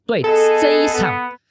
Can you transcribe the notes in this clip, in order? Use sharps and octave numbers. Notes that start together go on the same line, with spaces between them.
B3 G#4 A4 D#5
B3